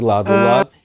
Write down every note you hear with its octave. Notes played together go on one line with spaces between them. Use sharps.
G3